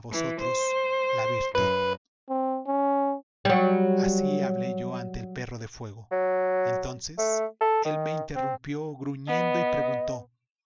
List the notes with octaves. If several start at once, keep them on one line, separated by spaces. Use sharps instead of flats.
E3
C5
F#2 B4
C4
C#4
F#3 G3
F#3
A3
A4
D#3
C4
B3 D#5